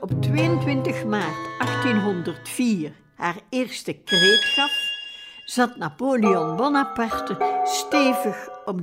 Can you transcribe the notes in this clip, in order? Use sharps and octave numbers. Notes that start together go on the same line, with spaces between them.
G#2 C3 E3 G#3
C#3 E4 C5 G5
A3
A#2 A3 B3 C#4 C#6
G#6
F7
A#4 F5 G5 A5 D6
G5 E6
C#4 B4 D#5 D6
G#4 F#5 A5
C5 C#5 F#5 B5 D6